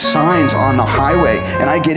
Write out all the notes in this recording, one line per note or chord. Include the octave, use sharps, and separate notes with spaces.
A#3 C#5
D#3 D#5
G#2 C#5
G#2
G#1
G#1
C#2 D#5
C#2 C#5
F#2
F#2
F3 C5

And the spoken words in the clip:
signs on the highway and I get